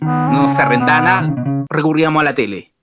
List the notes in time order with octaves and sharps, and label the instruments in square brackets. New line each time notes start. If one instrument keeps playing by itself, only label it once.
[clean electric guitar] D#3 [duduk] B3
[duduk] C#4
[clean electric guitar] C#3
[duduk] C#4
[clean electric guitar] B2 [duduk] B3
[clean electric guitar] D#3
C#3
B2
C#3